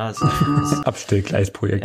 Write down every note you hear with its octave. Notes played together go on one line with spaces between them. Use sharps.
D6
D2 D#6
D3 D#6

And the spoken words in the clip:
Das das, Abstellgleisprojekt.